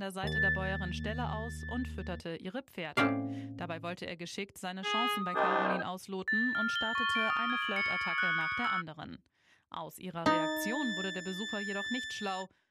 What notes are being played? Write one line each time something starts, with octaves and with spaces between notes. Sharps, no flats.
D#2 A6
A2 C4 C#4 D5 F5
G#4 D#6
C2 D4 D#5 G5
A6
F6
G7
C#6
D7
D#6
G#6
F#7
C#7
F#6
C#7
E6
D#4 A6